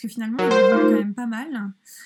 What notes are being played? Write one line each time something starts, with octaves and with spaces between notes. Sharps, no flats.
F#3 A#4
C5 F#5
A3 D#4 F4